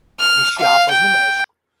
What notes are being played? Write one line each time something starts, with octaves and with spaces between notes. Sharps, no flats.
F6
F5
G5